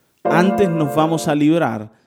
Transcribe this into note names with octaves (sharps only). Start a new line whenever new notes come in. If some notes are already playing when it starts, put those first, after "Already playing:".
F3 A3 B4 C5 D5 F5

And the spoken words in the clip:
antes nos vamos a librar